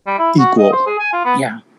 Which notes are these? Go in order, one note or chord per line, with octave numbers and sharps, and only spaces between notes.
G3
E4
F#4
D#5
C5
G#4
G#5
F4
B3